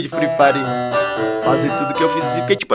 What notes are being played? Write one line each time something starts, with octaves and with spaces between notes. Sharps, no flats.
E3
G3 D4
B2
G3 D4 G4 D5
A2
E3 A3
G3
D4 B4 D5
B2